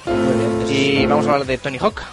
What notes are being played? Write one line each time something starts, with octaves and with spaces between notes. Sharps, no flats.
A2 A3 C4 F4
A2 A3 C4 F4